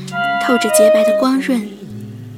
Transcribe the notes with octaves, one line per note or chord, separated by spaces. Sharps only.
F5 B5
D#5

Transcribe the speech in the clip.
透着洁白的光润。